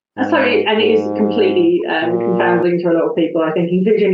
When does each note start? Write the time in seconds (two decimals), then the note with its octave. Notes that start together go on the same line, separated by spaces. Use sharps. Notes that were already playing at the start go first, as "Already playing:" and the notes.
0.17 G#2
0.79 G#2
2.03 A#2